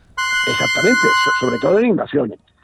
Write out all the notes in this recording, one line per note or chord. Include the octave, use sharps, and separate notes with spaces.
C6 F#6